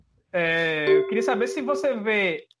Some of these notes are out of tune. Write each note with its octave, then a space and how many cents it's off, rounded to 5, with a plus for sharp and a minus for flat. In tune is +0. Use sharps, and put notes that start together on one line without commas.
G4 -25